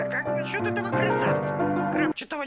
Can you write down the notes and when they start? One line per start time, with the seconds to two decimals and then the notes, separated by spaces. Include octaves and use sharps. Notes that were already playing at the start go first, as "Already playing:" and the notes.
Already playing: C2 D5
0.25 C2 D5
0.59 A#2
0.92 C2 C5
1.02 G#4
1.10 A#4
1.19 C5
1.26 G1 D5
1.43 D5
1.59 G2 F4
1.76 F4
1.93 D#3